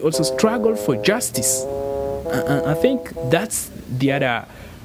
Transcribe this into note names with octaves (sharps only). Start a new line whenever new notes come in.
C3
G#2
C3
C#3
E3
E3
C3